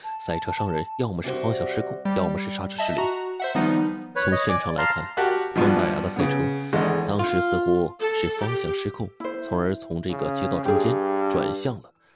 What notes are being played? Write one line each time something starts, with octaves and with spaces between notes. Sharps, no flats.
A5
C3 G3 F#4 C5
G3
D#5 E5 A5
F#4 A#5
C5 E5 F#5
D#3 F3 G3 B3 D#4
B4 C#5
C#5 D#5
D5 G#5 D6
D5
F5 A5 A#5 C6 F6
F#4 G4 A#4 A5 F#6
G2 B2 F3
C#3 B3
G#1 E2 D3 G#3
F4
A4
G4
E4 C5
C#3
G2 G4 G#4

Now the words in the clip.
赛车伤人要么是方向失控，要么是刹车失灵。从现场来看，匡大牙的赛车当时似乎是方向失控，从而从这个街道中间转向了，